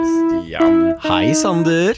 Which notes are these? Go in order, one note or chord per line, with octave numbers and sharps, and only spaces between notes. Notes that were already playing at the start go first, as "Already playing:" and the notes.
Already playing: E4
E4
D#4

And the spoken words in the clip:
Stian. Hei, Sander.